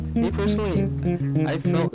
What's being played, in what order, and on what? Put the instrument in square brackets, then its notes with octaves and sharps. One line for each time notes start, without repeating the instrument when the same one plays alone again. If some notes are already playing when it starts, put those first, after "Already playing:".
Already playing: [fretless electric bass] D#2
A#3
D#2
G#3
C#3 G3
F3
C#3
D#3
C#3 F3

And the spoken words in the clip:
me personally, I felt